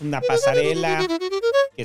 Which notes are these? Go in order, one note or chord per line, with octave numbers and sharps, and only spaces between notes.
B4
A#4
C#5
B4
G4
F#4
F#4
F#4
E4
F#4
G4
A#4
C#5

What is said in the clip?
una pasarela que